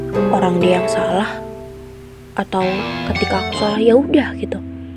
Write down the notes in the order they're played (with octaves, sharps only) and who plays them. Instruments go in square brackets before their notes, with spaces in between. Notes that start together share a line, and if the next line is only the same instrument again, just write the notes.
[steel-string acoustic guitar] G3 A3 G#4 C5 C#5
A3 E4 F#4 G#4 A4 C#5
A3
[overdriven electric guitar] E2 [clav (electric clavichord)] G5
[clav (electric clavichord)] A#2 D5 F5
[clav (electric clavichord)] G4 D5 [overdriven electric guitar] F#5
[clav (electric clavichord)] A3
[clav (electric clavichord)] D#2 C#3 [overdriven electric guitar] C6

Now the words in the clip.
Orang dia yang salah. Atau ketika aku salah ya udah gitu.